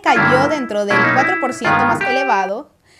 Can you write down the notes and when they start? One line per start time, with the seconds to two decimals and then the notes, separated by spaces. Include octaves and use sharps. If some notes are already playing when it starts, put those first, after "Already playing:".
0.07 F4
0.16 G2 D3 F#3 A#3 C#4 E4
0.90 B2 F#3 A#3 C#4 E4
1.04 D#4
1.19 E4
1.65 G2 D#3 G#3 B3 F4
2.01 G4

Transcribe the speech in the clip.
cayó dentro del 4% más elevado